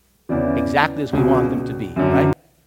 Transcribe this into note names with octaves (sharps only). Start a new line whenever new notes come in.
E2 C#3 E3 D5
C#2 B2
F#2 D3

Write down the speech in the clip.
exactly as we want them to be, right?